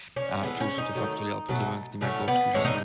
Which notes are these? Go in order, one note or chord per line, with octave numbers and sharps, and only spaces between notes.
C#4
A2 E3 G#3 B3
C#4
D#4
D#3 F#3 A3
B2 F#3 A3
A2 F#3 A3 C#4
B3
A2 E3 G#3 C#4
D#4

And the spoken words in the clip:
a či už sú to faktúry, ale potrebujem k tým aj bločky, že som ich